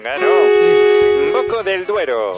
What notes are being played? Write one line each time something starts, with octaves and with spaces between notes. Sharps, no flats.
F#4 G#4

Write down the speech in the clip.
vecinos, claro. Sí, Boco del Duero.